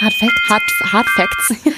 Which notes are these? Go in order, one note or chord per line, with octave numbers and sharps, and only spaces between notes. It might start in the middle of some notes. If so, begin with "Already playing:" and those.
Already playing: D#7 G7
F6 C7 G7
D6 G6 C7